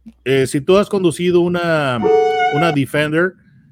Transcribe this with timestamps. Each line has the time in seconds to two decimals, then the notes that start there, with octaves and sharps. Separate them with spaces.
2.02 E4 G#4 A4 F#5